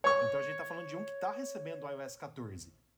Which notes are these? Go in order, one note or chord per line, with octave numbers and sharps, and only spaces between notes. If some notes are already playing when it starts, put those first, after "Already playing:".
C#5 C#6